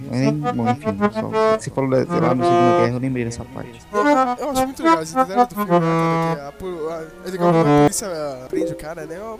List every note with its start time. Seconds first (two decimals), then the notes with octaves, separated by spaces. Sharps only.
0.23 A3
0.44 B3
0.65 B3
0.84 A3
1.01 G#3
1.15 A3
1.31 A3
2.08 F3
2.17 E3
2.27 F3
2.38 F3
3.93 G#3
4.03 D4
4.13 C4
4.24 B3
4.54 C4
4.84 E4
5.15 C4
5.36 B3
5.56 G#3
5.69 F3
5.77 E3
7.38 F3
7.49 E3
7.62 D3